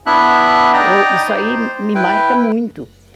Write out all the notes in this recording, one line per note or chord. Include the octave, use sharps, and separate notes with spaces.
B3 D4 E4 E5 F#6
D#4 D5 D#5 G5 A#5
C5
E4 B4 G5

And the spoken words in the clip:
eu, isso aí me marca muito.